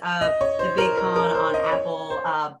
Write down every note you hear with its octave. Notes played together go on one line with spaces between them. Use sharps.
D#5
C#5
C5
A#4
A#4
A#4
C5
D#5
C#5
C5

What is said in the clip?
of the Big Conn on Apple uh,